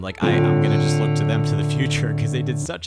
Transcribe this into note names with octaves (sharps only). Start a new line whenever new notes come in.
A2 D3 C4 F4